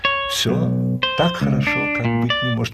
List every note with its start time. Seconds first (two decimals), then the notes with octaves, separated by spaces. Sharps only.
0.05 C#5
0.49 B1
1.03 C5
1.41 C#2
1.67 D4
2.05 A#2
2.30 D5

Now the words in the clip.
все так хорошо, как быть не может.